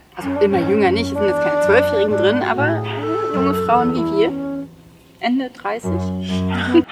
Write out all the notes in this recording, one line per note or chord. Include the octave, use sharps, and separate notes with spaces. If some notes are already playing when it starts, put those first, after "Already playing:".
F#2 C#4
D4
G#2 C#4
F#2
E2 D4
F#2
G#2 D4
F#4
A2
G#4
A4
F#2
E2
E4
C#4
F#2
F#2
B3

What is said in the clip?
Also immer jünger nicht, es sind jetzt keine Zwölfjährigen drin, aber äh, junge Frauen wie wir. Ende 30.